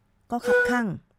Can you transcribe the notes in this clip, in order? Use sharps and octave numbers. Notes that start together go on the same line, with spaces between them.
B4